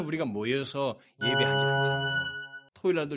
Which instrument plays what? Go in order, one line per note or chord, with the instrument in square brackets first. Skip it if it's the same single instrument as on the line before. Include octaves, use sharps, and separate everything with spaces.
[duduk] C#3 [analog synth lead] F#6